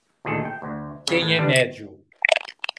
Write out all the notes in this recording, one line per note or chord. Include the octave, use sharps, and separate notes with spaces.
D2 A#2 D#3 G#4 A4
G5
D2
F2 C#3
A2
D3 E3 G3 D4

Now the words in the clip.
quem é médio.